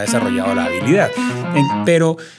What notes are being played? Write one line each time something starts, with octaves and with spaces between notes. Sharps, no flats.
A#3
B3
B3
C5
C#3
B4
B3
B2
F3
A#5
G#2